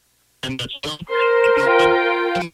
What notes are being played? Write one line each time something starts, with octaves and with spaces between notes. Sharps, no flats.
A#4 C5 C6
F4 G5